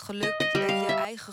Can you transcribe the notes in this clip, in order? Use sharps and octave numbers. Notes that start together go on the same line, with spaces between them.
D#5
D#5
G3
F5
E5